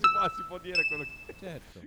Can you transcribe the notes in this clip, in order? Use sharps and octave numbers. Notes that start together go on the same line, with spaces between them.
E6
E7